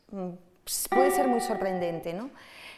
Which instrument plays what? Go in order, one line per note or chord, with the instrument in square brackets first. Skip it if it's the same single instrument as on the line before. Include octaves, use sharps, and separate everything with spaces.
[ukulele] F#4 G4